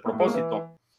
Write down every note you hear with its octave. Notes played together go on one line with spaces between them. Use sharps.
A#3
A2
G#3
A#3
E3